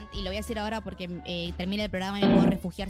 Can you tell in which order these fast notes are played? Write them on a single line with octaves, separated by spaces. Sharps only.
G3 A#2 F2 F#3 E3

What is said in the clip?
y lo voy a decir ahora porque eh, termina el programa y me puedo refugiar